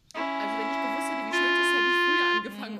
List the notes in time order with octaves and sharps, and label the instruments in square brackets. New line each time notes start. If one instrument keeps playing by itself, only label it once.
[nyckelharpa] C#4 E4
[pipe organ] F4